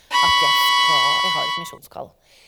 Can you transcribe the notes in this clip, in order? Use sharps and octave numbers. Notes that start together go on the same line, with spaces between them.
B5 C#6